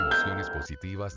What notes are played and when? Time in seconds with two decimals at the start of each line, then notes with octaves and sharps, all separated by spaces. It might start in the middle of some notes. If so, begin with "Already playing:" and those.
Already playing: E6 F6
0.11 G6